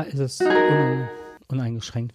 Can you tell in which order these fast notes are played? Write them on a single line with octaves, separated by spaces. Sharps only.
F#4 D#4 G#4 A#4